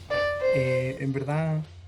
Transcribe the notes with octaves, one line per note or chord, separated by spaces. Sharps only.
D5
C5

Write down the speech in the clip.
Ah, eh, en verdad